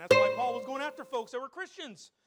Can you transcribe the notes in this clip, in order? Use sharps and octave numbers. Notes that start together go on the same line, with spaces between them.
C5